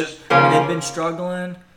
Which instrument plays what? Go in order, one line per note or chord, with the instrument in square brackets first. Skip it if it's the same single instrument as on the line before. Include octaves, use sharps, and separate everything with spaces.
[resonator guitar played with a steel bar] C#3 F3 A#3 C#4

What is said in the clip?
Just- I mean, they've been struggling.